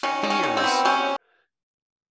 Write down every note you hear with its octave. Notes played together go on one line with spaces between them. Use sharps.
D#3 C#4
D#3
C#4
D#3
C4
B3
C3 C#4